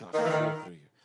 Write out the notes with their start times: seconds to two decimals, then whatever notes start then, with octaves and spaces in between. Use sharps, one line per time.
0.13 D#3
0.19 A#3
0.24 E3
0.29 D#3